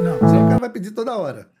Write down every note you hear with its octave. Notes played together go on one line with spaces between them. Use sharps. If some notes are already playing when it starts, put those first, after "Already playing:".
Already playing: A4 B4
A2 E3